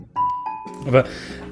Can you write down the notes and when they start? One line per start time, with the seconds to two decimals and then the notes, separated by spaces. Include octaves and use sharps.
0.16 D4 B5
0.46 D4 A5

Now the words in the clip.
Aber